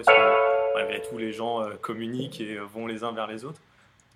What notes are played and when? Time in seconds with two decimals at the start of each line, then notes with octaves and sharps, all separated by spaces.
0.07 A4 B4 C#5 E5 F5